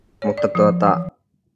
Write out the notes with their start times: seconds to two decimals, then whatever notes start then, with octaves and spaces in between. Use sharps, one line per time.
0.22 C#5
0.38 D5
0.55 F3
0.87 E3